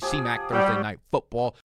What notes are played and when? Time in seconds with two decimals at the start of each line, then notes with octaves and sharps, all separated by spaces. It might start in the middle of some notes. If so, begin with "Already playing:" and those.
0.02 F3 G4 G#4
0.52 G3 F#4